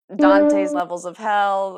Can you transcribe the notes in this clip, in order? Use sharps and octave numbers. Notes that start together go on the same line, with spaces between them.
D4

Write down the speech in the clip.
dante's levels of hell.